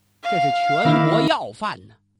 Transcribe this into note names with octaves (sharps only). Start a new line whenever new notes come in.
F5
D#3 A#3 E4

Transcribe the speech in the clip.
这是全国要犯呢。